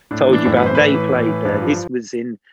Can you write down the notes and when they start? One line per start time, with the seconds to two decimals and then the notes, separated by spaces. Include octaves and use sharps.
0.11 A2 D4
0.28 E3 D4
0.45 A2
0.57 B4
0.62 E3 C5
0.75 A2 B4
0.94 E3
1.12 A2
1.29 E3
1.45 G2
1.62 F3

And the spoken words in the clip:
told you Go about. on. They played there. This was in